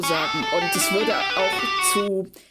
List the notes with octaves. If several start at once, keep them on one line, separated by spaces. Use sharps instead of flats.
C#4
A4
A4
G4
D4
E4
D4
E4
G4
B4
A4
F#4
G4
F#4